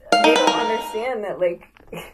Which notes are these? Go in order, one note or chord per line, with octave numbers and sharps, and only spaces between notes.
F5
D#4
B4
A#4